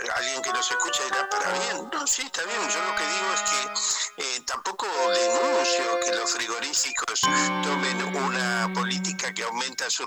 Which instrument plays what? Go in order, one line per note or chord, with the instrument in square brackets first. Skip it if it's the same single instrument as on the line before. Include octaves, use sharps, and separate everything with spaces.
[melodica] E5
F#4
B4
D5
G4
G#4
F#3
[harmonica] G#3 D#5 E5
[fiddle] F4 [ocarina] C5
[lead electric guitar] F#3 [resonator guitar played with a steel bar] C4 D4 [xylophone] C6 [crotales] G6 C#7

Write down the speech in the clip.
alguien que nos escucha dirá, para bien. No, sí, está bien. Yo lo que digo es que eh, tampoco denuncio que los frigoríficos tomen una política que aumenta su